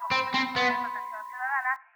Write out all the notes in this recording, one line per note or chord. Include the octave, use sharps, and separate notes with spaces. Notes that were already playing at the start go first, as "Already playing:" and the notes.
Already playing: B5
C4
C4
B3 C6
B5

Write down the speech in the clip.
Comisión de Seguridad y Protección Ciudadana,